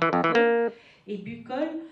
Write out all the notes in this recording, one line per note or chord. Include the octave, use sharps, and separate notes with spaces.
E3
F2
E3
A#3